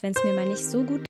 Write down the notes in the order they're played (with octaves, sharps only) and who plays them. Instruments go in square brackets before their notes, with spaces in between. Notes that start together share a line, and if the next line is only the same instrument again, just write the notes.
[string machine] D#3 C4 G4 A#4 [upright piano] C5